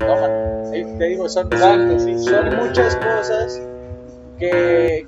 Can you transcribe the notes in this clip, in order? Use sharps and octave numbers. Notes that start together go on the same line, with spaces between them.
A2
A#2
B2
C3
B2
B2
A#2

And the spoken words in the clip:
toman. Y te digo, son, Exacto, son, sí, sí, son muchas cosas que,